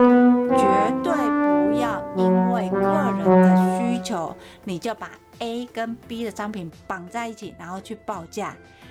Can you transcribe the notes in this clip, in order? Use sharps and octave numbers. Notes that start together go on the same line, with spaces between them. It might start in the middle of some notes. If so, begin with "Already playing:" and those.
Already playing: B3
F#2 E3 C4
D4
C2 B2
F#3
B1 B2 G3
F#3